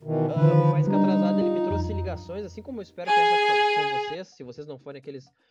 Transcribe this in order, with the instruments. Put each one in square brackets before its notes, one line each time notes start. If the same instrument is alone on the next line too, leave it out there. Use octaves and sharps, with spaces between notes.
[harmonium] B2 D#3 E3
[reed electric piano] D3 D#3 [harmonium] F3 B4
[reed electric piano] G3 D4 [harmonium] D#4
[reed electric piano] F4
F2
[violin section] G#4 [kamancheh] G#5